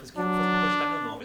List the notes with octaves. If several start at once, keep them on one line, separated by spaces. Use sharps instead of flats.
F#3 D4